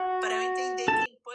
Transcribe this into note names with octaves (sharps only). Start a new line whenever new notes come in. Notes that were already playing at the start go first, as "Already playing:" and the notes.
Already playing: F#4 F#5
A4 A5